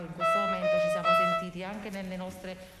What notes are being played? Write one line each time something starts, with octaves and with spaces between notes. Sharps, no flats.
E5
D#5
E5